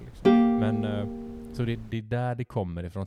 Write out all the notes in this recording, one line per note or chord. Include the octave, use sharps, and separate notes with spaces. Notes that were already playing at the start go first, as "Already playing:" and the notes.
A#3 G4